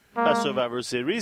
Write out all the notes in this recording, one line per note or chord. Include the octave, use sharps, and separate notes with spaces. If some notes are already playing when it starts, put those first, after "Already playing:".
G#3 A#3